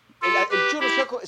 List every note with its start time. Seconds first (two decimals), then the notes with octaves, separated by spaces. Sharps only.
0.22 F4 A4
0.51 G4 B4
0.80 E4 G4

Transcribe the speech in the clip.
el, Cholo